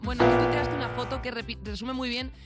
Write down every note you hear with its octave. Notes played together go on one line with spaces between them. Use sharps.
A#1 A#2 B3 E5 F5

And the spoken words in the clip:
Bueno, tú tuiteaste una foto que resume muy bien